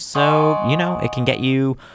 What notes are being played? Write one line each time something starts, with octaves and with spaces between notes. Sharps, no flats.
D#5 F#5 G#5 C6 C#6 D#6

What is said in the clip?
So, you know, it can get you